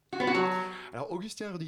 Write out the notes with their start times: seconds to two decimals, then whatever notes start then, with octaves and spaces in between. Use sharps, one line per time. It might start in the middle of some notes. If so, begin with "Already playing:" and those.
0.13 F#4
0.20 B3
0.27 F#4
0.35 F#3